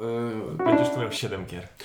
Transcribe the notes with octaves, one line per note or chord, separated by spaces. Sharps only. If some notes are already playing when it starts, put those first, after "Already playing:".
F#4
E4
D4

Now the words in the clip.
Yy... Będziesz tu miał 7 gier.